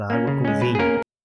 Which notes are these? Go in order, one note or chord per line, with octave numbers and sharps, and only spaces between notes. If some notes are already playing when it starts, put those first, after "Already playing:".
A#3 C#4
C#3
G#3 C#4
B2 B4
G#4
A#3 C#4 A#4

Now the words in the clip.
água com vinho,